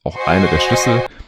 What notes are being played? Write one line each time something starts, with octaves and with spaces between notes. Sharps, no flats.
F#4 C5 D#5 G#5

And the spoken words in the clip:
auch einer der Schlüssel